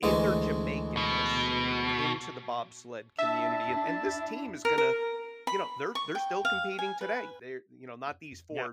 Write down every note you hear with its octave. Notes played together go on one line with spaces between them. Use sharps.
D2 E3 G#3
B2
D4 E4 E5 A5
A#4
A#4
B5
C#6
G5
F5
G#5
B4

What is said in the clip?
in their Jamaicanness into the bobsled community. And and this team is gonna, you know, they're they're still competing today. They're, you know, not these Yeah.